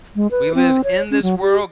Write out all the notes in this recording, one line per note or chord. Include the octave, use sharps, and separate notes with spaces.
G#3
B4
C4
C#5
C#4
F#3
G4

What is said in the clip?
We live in this world.